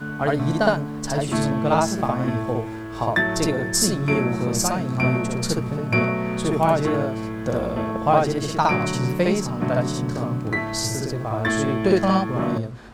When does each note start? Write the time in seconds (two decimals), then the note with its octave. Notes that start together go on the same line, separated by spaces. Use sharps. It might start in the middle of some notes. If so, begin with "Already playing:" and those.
Already playing: D3 A3 F#6
0.39 D3 A3
1.31 A2 A3
2.24 A2 A3
3.16 A2 F#3 A3 A6
4.08 A2 F#3 A3 D7
5.00 B2 F#3 A3 D7
5.92 B2 F#3 A3 D7
6.85 A2 A3
7.76 A2 A3
8.69 D3 F#3 A3 D7
9.60 D3 F#3 A3
10.53 A2 A3 B6
11.45 A2 A3 A6
12.37 D3 F#3 A3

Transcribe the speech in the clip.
而一旦采取这种格拉斯法案以后，好，这个自营业务和商业银行业务就彻底分离了，所以华尔街的的华尔街这些大佬其实非常担心特朗普实施这个法案，所以对特朗普而言。